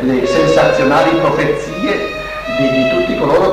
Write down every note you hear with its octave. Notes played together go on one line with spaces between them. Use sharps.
C#5
C5
C#5
C#5
D#5
E5